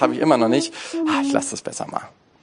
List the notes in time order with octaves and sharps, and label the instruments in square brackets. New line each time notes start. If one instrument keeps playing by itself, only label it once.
[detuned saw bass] D#4
D#4
E4
E4
D#4
C#4